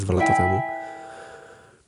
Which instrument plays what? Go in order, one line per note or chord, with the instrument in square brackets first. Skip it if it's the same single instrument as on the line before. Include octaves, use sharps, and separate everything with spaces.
[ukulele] E4 E5 G5 G#5